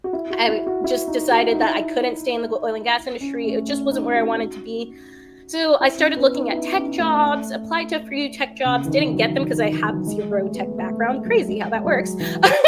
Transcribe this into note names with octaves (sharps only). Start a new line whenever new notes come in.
F#4
E4
F#4
E4
F#4
E4
D#4
F#4
E4
D#4
E4
C#4
A3
C#4
D#4
F#4
E4
C#4
B3
D#4
E4
C#4
A3
C#3
E3
D#3
F#3
D#3
D#3
E3
F#3
G#3
A3
B3
A3
G#3
F#3
G#3
G#3
F#3
E3